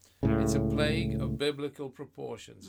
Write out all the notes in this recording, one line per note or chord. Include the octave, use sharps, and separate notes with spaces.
C#2 A2 C#3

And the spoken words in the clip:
It's a plague of biblical proportions.